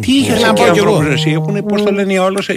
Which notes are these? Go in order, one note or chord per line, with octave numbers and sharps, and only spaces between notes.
G#2
D#3
G#3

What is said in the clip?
Τι είχες Ήθελα να εκεί πάω κι εγώ. ανθρώπους, εσύ. Έχουν, πώς το λένε οι άλλοι.